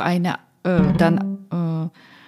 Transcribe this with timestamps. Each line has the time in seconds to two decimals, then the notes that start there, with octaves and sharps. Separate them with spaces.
0.78 F#3
0.84 D3
0.89 F#3
0.95 E3
1.00 G3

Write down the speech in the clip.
eine, äh, dann äh,